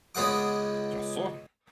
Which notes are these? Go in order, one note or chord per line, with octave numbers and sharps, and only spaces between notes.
C#2 B3 G#4 F#5 D6